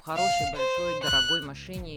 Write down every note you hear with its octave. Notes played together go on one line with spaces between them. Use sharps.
F5
C5
F#6